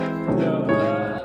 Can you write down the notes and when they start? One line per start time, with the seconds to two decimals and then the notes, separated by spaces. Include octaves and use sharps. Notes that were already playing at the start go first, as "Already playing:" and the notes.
Already playing: E3 G#3 C4 E4 C5
0.27 C3 D#3 F#3 A3 C#4
0.69 A2 G#3 D#4 C#5